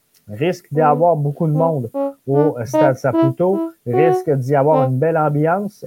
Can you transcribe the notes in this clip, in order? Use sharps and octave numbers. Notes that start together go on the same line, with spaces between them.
B3
C4
C#4
D4
D#4
E4
E4
F#4
C4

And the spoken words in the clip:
Risque d'y avoir beaucoup de monde au Stade Saputo. Risque d'y avoir une belle ambiance.